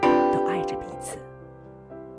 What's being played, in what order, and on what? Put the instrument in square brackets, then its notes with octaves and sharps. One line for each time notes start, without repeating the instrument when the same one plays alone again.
[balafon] C4 D4 F4 [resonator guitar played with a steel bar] G4 [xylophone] B4 D5 B5